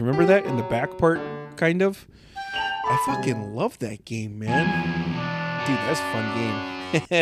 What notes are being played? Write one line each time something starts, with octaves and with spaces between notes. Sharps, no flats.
G4
F#3
D3
G5
A5 F7 F#7
A4 B5 D6
C3 G3 G#5
E2 F3 G#5
B2 E3 D4
C#4 F#4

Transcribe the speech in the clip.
Remember that in the back part, kind of. I fucking love that game, man dude that's a fun game